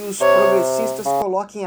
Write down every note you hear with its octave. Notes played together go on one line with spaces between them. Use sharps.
C3 C#5
C#3